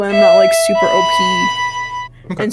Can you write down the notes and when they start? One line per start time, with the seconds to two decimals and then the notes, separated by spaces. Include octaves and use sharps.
0.10 E5
0.77 B5